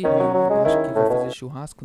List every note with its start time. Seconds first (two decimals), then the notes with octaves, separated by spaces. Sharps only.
0.04 D#3 C#4
0.20 F#3
0.34 F#3
0.50 G#3
0.65 D#3 E4
0.95 A2
1.10 B2